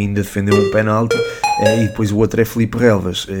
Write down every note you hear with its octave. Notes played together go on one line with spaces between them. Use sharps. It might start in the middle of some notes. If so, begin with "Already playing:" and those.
G4
A#4
G#5
C#5